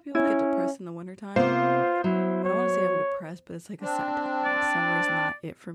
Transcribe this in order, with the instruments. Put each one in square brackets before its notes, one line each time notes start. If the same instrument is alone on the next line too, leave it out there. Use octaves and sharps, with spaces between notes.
[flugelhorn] C#4 [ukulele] E4
[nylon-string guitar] C3 A#3 F5 [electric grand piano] B3 C5 [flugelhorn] F4
[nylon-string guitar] F#3 [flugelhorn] E4
[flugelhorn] C#5
[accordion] C4 D4
[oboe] D5